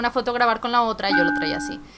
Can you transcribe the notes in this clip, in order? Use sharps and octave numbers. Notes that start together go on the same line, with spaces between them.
D4 G#5 F#6 G6